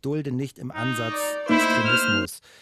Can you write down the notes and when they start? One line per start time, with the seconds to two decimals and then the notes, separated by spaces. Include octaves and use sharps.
0.76 D#4
1.11 D5
1.49 A#3 D#4 E4 C5
1.86 F6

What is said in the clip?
dulde nicht im Ansatz Extremismus.